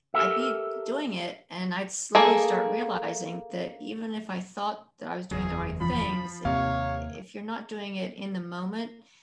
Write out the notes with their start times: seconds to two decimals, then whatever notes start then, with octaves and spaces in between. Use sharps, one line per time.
0.14 G4 A4 A#4 E5
2.15 A#3 G#4 A4
5.31 F#1 E2 F#3 G#4
5.81 F3 B5
6.45 D#2 C3 A#3 C#5 F5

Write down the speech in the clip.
I'd be doing it and I'd slowly start realizing that even if I thought that I was doing the right things, it, if you're not doing it in the moment,